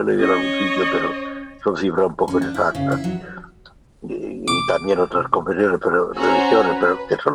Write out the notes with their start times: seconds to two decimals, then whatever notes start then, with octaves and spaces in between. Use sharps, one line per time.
0.20 C#4 C#5 D#5
2.28 C#4
2.42 D4
2.54 E4
2.75 C#3
2.92 E4
3.04 F#3
4.48 D6
6.17 C#4 F#4 C5 G#5 A#5
6.75 B4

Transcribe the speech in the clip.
he leído en algún sitio, pero son cifras un poco inexactas. Y, también otras confesiones, pero religiones, pero que son